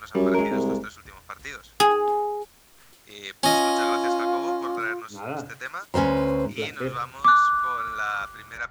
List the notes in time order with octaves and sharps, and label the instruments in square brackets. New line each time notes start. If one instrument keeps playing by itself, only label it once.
[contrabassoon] F#2 [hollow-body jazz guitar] G3
[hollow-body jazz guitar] G#3 A#4
[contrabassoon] C2
[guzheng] G#4
[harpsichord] C#4 D#5 [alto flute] F4
[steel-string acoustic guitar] D2 C#4 B4 C5 A#5
[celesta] D6 F#6